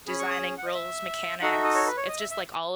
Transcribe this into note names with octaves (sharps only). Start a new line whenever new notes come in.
C#4 G#4 B5
C#6
D#6
F#5
D#5
E5
D#4 F#4 A4 F#5
E5
D#5
C#5
B4
C#5
D#5
E5
E5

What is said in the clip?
designing rules, mechanics. It's just like all